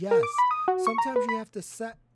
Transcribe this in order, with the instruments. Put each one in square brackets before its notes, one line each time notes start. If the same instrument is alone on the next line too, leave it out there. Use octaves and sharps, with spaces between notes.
[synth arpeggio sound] A#4
D6
B5
D#6
F#4
C#6
A#5
B4
B5